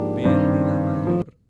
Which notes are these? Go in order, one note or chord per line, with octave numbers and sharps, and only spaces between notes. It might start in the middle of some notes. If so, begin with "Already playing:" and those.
Already playing: G#2 F3 A#3 D4 G4
G2 D#3 G3 C4
F3